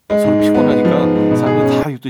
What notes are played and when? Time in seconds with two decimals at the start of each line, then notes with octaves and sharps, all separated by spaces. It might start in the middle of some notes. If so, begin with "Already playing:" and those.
0.10 G#3
0.24 G#2
0.39 G#2
0.55 B3
0.70 B3
0.85 F3
1.01 G#2
1.15 G#2
1.31 B2
1.46 G#4
1.61 C#4